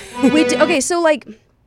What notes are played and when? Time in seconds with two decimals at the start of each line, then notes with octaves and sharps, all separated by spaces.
0.14 G#2 D#3 G3 B3 B4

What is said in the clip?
we do, okay so like